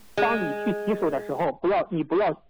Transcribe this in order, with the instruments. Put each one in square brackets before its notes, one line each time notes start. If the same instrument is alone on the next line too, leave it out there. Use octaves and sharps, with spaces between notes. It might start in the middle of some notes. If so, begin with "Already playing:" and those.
[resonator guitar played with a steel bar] G#3